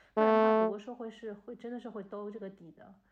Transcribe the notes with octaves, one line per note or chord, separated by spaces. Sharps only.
A3